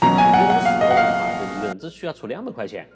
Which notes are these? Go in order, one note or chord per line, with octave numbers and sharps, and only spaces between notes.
B2 F#3 C#4 A#5
G#5
F#5
F#5
F5
D#5
F#5
F5